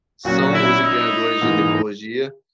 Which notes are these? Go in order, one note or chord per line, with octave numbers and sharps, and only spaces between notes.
A#2 F#3 C#4 F#4
E4
D#4
G#2 E3 A#3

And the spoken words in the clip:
são os empreendedores de tecnologia